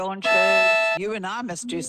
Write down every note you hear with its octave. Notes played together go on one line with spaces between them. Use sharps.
E5 A5